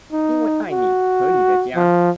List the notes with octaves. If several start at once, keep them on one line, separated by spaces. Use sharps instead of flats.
D#4
F#4
F3